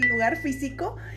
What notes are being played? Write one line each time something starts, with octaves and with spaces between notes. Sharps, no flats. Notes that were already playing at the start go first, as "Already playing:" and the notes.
B6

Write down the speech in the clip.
lugar físico